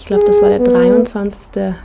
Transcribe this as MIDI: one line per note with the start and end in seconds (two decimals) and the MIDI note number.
0.13 0.53 68
0.59 1.01 59